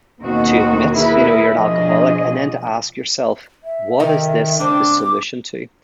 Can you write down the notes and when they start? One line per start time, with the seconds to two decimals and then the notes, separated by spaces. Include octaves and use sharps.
0.21 D#2 B2 D#3 C4 D#4 F#4
0.96 E4 G#4 A#4 B4
1.53 B2 F3 D4 G#4 D#5
3.64 E5
4.00 C3 D#3 D#4 A#4
4.59 G#2 C#3 C4 D4 D6